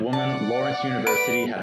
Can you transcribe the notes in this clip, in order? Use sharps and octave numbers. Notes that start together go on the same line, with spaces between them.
D5 F#5 A5
B4 D7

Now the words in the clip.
woman Lawrence University had